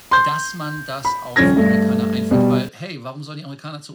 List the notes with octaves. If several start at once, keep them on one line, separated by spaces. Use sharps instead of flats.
C6 G6
B5
D#1 F3 C#4 G#6 A#6
G2 A3
B2 G3